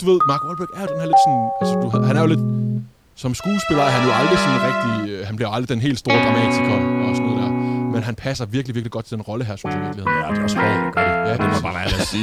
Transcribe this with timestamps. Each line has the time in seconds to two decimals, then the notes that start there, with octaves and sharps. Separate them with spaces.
0.20 D#6
0.87 C#5
1.13 G5
1.61 F#3 G#4 C#5
1.94 B2 G#3 D6
3.35 E5
3.74 G3 A#4 D5 G#5
4.07 G3 F4
6.10 B2 C#4
9.64 D3 F#3
10.05 D#2 B4
10.29 G#2 G#3
10.55 F3 C4 G#4 A#4 B4
10.97 F2 A4 E5 F5
11.39 D#3 G#3 A3 B3